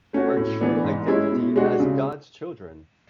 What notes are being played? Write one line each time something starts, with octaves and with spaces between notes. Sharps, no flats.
A3 C#4 F#4
A2
E3 B3 D4
G#2
G#3 C#4 E4
B2
G#3 D4 F#4
C#3